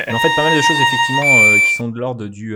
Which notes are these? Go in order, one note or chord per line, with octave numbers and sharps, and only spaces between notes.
A#5
D7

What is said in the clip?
mais en fait, pas mal de choses effectivement qui sont de l'ordre du